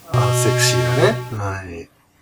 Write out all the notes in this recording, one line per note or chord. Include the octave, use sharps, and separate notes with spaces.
B2